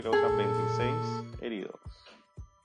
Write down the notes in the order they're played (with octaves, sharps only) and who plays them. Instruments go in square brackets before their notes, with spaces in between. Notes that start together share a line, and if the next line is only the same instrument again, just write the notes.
[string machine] A#2 C#6 C#7 [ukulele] G#4 [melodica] A4